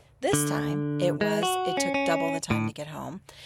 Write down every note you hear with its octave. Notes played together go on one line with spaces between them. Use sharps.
D3
G#3
F#4
C#4
C#4
A2